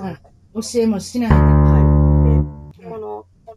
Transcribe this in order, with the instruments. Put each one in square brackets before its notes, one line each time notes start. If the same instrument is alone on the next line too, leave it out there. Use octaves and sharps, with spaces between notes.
[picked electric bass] D2